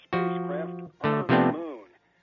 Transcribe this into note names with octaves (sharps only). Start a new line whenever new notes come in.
F3 F#4
D3 A3
C3 F3 A3 B3 C4 D4